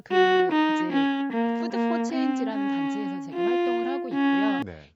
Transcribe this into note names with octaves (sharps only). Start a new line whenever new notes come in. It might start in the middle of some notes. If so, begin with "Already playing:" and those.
F#4
D#4
C#4
A#3
A#3
C4
C#4
F4
C#4